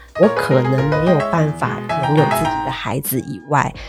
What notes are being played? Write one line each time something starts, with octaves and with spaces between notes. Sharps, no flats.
D#5
A#2 A#4 C#5
G#4 B4
G#3 A#4
G#4
A#2 A#4
B4 D#5
G#3 D#5 G5
C#5 E5
E2
B2 G#3
E2 E5 G#5
G5 A#5
B2 G#3 G5 A#5
E5 G#5
G#2 G5 A#5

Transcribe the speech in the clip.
我可能没有办法拥有自己的孩子以外，